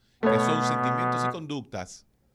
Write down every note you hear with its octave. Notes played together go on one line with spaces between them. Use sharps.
B2 A3 B3 C#5